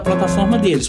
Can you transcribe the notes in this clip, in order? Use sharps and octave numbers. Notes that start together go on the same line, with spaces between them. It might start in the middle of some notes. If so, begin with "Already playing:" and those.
F2 C#5